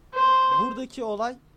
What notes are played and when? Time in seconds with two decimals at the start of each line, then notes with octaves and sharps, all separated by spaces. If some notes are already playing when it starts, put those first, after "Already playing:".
0.14 C5